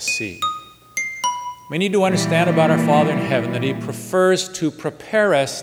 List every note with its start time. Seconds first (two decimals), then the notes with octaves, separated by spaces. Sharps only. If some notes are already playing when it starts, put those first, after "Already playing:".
0.08 D#7
0.42 D#6
0.97 C7
1.24 B5
2.07 A#2 E3 G3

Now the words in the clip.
sea? We need to understand about our Father in heaven that He prefers to prepare us